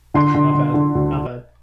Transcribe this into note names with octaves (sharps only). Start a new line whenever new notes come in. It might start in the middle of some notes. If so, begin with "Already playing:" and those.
D3 C6
D3
D3
D3
D2